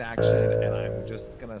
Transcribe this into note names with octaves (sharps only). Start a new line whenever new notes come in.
A1